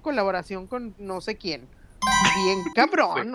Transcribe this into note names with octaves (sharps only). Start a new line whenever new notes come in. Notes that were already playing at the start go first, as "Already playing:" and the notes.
G5 B5 C6